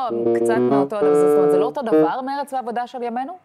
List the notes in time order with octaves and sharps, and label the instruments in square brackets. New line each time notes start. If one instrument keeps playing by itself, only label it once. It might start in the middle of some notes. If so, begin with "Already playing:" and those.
[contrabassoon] A#2
A#2
A#2
B2
C#3
D3
D#3